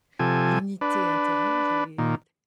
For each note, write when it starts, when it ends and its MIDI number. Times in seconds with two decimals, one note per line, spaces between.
0.19 0.59 48
0.19 0.59 53
0.19 0.59 69
0.19 0.59 80
0.81 1.84 62
0.81 1.84 71
1.98 2.15 46
1.98 2.15 51